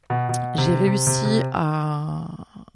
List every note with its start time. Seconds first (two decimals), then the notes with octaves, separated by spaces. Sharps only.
0.10 B2
0.29 B2
0.58 C3
0.87 C3
1.07 C3
1.25 C3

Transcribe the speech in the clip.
j'ai réussi à,